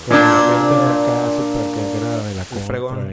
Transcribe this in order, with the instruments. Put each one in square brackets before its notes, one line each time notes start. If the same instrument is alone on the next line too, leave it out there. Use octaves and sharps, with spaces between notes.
[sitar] A#2 D4